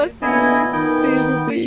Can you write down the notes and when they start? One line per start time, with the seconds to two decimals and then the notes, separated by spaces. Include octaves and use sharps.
0.22 A#2 D3 B3 E4 D#5 G#5
0.73 D#3 B3 G5